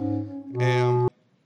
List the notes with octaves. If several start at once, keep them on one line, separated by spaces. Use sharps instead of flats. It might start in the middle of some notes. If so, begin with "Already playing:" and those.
Already playing: G#2 C#4
B2 F#4